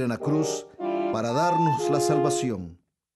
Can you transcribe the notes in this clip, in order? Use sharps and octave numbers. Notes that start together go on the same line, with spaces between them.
F#3 D4 G4 G#4 A#4 D#5
E3 G3 D4 E4 F4
A5
F4 G#4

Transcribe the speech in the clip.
en la cruz para darnos la salvación